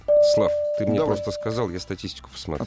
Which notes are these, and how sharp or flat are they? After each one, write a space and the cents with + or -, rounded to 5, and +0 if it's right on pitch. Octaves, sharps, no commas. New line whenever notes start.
D5 +10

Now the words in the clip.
Слав, ты мне Давай. просто сказал, я статистику посмотрел.